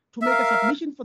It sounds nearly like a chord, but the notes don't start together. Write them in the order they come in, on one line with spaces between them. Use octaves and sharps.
E5 A#4 F5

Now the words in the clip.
to make a submission for